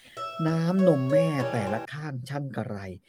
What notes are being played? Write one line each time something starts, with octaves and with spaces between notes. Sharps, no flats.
E5
E5
C#5
C#5
E3 G3 A#3 D4 D#5
C5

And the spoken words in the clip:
น้ำนมแม่แต่ละข้างช่างกระไร